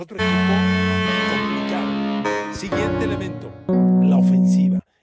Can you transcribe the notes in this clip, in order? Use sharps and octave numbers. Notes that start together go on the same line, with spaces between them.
F#2 A3
G#3 C#4
G#2
B1 F#2 A#2 D3 C#4 F4
F#3 B3